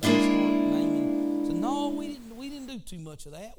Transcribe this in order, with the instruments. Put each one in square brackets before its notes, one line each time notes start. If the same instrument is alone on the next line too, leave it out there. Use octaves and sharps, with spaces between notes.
[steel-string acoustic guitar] G#3 A#3 D4 E4 F4